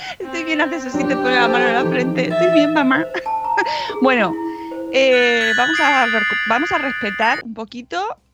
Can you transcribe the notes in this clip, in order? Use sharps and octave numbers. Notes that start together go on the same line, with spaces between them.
C4
F3 F#3 D4 G4
A4 C5 A5
E3 F3 D#4
E5 A6
C5
A5
A#5
G#4
E4
E4
C5
F#6 A6
F#6 G#6 A6 B6 F#7
D#6 C7 D7
A#6 C#7